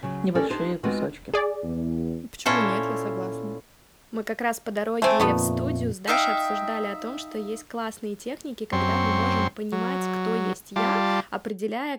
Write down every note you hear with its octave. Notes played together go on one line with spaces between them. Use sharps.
C#3 F#3
C#4 G4 A4 A#4 D5
D4 D#4 G4 C5
G#3 B3 C4 D#4 F4 F#4
G#4 D5
E2
A#2 C#4 E4 A4 C5
A3 C4 G5 G#5 C6
F2 A#2 D#3 A3 B3
D#4 E5 F5 G5
F#2 C4 C6 C#6
F#3
G3 F4 A5 D6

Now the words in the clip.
небольшие кусочки? Почему нет, я согласна. Мы как раз по дороге в студию с Дашей обсуждали о том, что есть классные техники, когда мы можем понимать, кто есть я, определяя